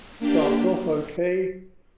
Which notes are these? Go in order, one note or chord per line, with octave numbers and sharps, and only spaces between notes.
A#3 D4 G4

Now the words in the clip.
starts off okay,